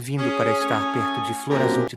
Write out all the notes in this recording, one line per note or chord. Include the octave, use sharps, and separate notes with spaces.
C#4 G#4 D#6
A3 C#4 G#5
F#2 A#2 D3 C4 D4 G4 A#4